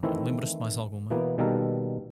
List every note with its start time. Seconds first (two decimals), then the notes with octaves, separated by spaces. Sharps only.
0.03 D#3 E3 A3 C4 E4
1.10 B2 E3 A#3 B3
1.38 B2 D#3 G3 A#3 A4 A#4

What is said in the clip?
Não é? Lembras-te mais alguma?